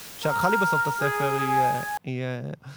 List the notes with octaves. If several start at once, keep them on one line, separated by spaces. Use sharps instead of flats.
A#4
G#4
G#5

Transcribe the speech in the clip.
שערכה לי בסוף את הספר, היא, אה, אה,